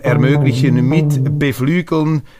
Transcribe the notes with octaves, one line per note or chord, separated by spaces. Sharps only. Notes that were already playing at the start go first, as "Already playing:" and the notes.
D3
D3
C3
A#2
C3
D#3
D#3
D3
C3
D3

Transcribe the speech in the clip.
ermöglichen, mit beflügeln